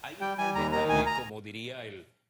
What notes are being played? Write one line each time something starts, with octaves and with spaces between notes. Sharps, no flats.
G3 G5
G3 G#5
D#2 A#5
D#3 A#5
D2 G#5
A#5